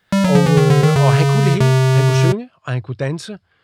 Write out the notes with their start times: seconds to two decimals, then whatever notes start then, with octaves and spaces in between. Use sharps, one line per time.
0.12 G3
0.24 F#3
0.35 F3
0.46 E3
0.57 D#3
0.70 D3
0.83 D#3
0.96 C#3
1.60 C3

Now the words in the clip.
Og, øh, og han kunne det hele. Han kunne synge, og han kunne danse,